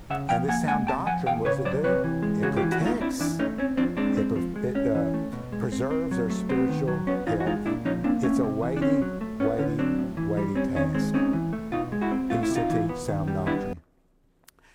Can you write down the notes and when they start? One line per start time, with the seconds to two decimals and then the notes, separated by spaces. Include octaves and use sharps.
0.10 C#3 E5 F#5
0.29 F3 F5 G5
0.48 A#3 F#5 G#5
0.68 G#3 F#5 G#5
0.87 C3 G5 A5
1.06 F3 F#5 G#5
1.26 E2 F5 G5
1.45 C#3 B4 C#5
1.65 F#3 C5 D5
1.84 C3 B4 C#5
2.04 E3
2.23 G#3
2.42 C#3 F#4 G#4
2.57 F4 G4
2.62 E3
2.71 E4 F#4
2.81 A3 D#4 F4
3.01 C4 D4 E4
3.20 E3 D4 E4
3.39 A3 C#4 D#4
3.58 C4 C#4
3.77 F3 C4 D4
3.97 G#3 C4 D4
4.17 C4
4.36 F3
4.56 G#3
4.75 A2 C#4
4.95 E3
5.14 A3
5.33 B2
5.52 G#3
5.72 C4
5.91 C4
6.11 F#3
6.30 A3
6.49 B3 C4
6.69 D#3
6.88 F#3
7.07 B3 C#4
7.27 E3 D#4 F4
7.40 F#4
7.46 G#3 D#4 F4
7.66 A#2 D4 E4
7.85 F3 C#4 D#4
8.04 A#3 C4 D4
8.23 A3 C#4
8.43 C3
8.62 E3
8.76 D4
8.81 C4 C#4
9.02 F#3
9.21 A3
9.40 B3 C#4
9.59 D3 C#4
9.79 F#3 C4 D4
9.99 A2
10.17 E3
10.37 G3
10.55 C4 C#4
10.75 D#3 C#4
10.95 G#3 C4
11.14 C4 C#4 D#4
11.33 E3
11.53 A3
11.72 B2 D#4 F4
11.92 G#3
12.01 E4 F#4
12.11 C4
12.30 A3 F4
12.43 E4
12.50 C3
12.56 D#4 F4
12.70 E3
12.89 B3
13.08 D#3
13.28 G3
13.46 B3 D4 E4